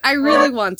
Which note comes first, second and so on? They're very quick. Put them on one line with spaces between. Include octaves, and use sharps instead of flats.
A3 D5 B3 C#5